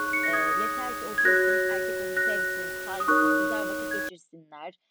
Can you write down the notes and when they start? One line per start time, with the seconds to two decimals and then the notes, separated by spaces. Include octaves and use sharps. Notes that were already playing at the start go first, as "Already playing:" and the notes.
Already playing: D#4 G#4 C#5 C#6 F#6
0.13 C#7
0.23 A#6
0.33 D#6 G#6
1.18 G#6
1.25 F#4 C#5 F#6 A#6
2.17 F#6 A#6
3.00 D#6
3.08 D#4 A#4 C#5 C#6 F#6
3.91 G#6